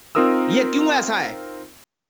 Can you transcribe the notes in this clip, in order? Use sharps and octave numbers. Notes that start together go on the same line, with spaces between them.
C4 D#4 F4 A#4 D#6 E6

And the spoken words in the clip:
یہ کیوں ایسا ہے؟